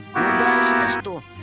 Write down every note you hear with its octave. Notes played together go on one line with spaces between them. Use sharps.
A#3 B3 E4 F#4 G4